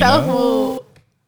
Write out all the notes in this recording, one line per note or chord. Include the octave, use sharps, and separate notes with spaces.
C4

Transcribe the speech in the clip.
Self know?